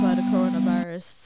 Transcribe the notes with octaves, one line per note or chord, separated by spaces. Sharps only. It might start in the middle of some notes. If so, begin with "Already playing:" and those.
Already playing: G3 B3
B3
B3
G3